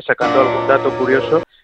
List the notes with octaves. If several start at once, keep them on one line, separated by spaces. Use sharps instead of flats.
A#2 F#3 D4 D5 F5
B4 D#5
B4
A#4